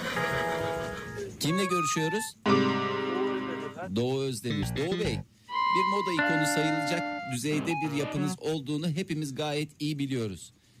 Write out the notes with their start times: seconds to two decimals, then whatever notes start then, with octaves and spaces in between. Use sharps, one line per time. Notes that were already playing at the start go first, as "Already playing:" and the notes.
0.16 E3 G#4 A#4
1.49 C#5
1.70 D#6
1.96 A5
2.46 G#2 C3 G3 D6
4.50 D3
4.62 A#1
4.76 B2
4.91 F3
5.04 G1
5.49 B5 C6
6.19 D4 F5
7.52 G2 C3
7.71 G#5
7.84 A#2
8.00 D#4 D5
8.17 F#3